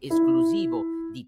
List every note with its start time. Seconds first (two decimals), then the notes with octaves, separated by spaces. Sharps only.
0.10 E4